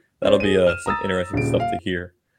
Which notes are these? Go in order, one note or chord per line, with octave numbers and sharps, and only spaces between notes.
C#4 C5 D5
G#4 D#7
F6 E7
A#5 D#6 E6 A6
D#1 C#3 D7
F5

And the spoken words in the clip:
that'll be uh, some interesting stuff to hear.